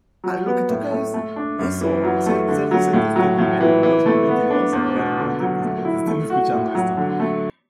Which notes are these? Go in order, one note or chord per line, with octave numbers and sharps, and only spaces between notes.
F#3
B3
A2
A3
A3
D4
F#2
E3
F#3
A3
D3
F#3
A2
F#3
A2
E3
E3
A3
B3
D4
E2
B2
D3
F#3
A3
E4
A3
F#4
A2
F#3
D3
A3